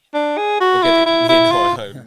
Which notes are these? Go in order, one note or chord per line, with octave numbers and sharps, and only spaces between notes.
D4
G#4
F#4
E4
E4
E4
F4